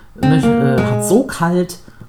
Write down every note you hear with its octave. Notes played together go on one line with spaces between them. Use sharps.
C4
A#3
G#3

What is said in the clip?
möch- äh, hat so kalt.